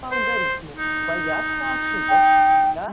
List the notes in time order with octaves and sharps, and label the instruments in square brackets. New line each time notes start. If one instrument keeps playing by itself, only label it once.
[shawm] C5
D#4
[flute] G5